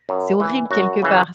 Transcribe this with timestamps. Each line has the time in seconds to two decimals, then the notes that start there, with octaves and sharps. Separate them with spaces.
0.09 F#2
0.40 E3
0.71 F#2 F#4
1.02 C#3 E3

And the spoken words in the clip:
c'est horrible quelque part.